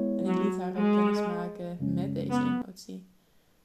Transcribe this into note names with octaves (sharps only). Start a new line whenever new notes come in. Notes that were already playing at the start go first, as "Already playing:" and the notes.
Already playing: G#3 B3 E4 C#5
F#3
G#3
F#2 C#3 G#3 C#4
B3